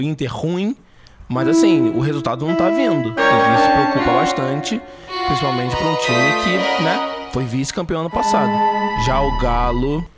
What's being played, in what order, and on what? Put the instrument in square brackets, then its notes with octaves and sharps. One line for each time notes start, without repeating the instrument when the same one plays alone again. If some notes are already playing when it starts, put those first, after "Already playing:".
[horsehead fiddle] E4
[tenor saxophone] E4
[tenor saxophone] C#4 [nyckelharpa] A#4 C#5 [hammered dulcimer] D5 G5
[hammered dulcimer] D4 [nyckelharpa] A5
[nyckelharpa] F4 F#4
[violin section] F4 F#4
B4 D#5 A#5
A3 F4 D5 D#6 G6 B6
C#4 A#4 D#5 F#5 B5
[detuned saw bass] G#3 [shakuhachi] A5 [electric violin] B5
[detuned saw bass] D1